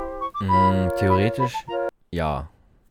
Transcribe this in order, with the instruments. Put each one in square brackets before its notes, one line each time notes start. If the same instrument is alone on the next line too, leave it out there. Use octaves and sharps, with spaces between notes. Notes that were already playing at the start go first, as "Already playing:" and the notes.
Already playing: [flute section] E4 G4 C5
C#6
D6
F4 A#4 C#5 B5
B5
B5
A5
F4 A#4 C#5 A#5